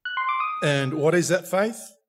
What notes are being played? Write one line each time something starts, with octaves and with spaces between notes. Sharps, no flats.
F#6
C6
D6
D#6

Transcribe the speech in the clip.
And what is that faith?